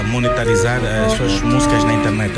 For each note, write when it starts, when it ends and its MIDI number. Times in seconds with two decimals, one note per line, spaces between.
0.24 0.38 75
0.46 0.62 70
0.67 0.86 45
0.93 1.13 57
1.16 1.36 43
1.41 2.11 62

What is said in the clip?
a monetarizar as suas músicas na internet,